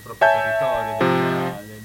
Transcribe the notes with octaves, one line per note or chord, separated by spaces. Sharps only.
C#5 E5 G#5 A5 G6
C3 F3